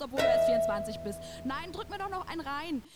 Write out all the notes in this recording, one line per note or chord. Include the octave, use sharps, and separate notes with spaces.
E2 D#5 E5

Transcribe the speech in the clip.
obwohl du erst 24 bist. Nein, drück mir doch noch einen rein.